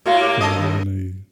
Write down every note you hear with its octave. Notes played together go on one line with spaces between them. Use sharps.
A2 A#3 F#4 C#5 F5
G4 A#4 C#5
C#4 A4 A#4 D#5
D#2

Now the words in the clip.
que me lleven ahí.